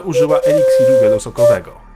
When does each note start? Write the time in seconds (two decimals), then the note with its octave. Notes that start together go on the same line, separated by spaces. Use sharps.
0.14 B4
0.29 C5
0.42 C5
0.50 D5
0.58 C5
1.39 D5